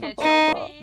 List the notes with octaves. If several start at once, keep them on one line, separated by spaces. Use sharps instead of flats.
D#4